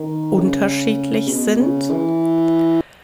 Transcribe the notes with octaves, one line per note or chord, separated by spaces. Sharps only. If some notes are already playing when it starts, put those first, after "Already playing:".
Already playing: D#3
C#3
B2
C#3
E3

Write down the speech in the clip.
unterschiedlich sind.